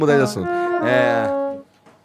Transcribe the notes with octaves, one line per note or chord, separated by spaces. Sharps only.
A#3
G#3
F4
F4
D#4
C#4